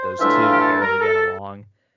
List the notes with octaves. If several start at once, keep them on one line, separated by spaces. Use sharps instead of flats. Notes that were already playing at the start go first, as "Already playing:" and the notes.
Already playing: C5
A2 E3 G3 D4 F4 E5
F5
G4
A4
A#4
A4